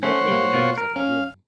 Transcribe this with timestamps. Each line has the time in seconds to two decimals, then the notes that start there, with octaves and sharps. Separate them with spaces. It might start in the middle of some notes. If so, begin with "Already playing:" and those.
0.03 A3 C#4 C5 C#5 F#5
0.28 G3 A#3
0.53 B2 A#3 F4
0.78 A#4
0.96 C#4 F5